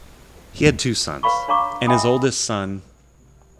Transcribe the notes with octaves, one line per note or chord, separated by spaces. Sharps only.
B4 C#5 F5 B5 C#6
D4 C#5 F5 A#5 C#6 D6
D#5 E5 G5 G#5 B5 D#6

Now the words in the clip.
He had two sons. And his oldest son